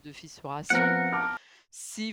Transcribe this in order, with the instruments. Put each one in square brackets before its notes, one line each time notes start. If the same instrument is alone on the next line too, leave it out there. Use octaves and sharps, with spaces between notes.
[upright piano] F3 B3 C4 [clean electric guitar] A#4 F#5
[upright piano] A5 D6 F6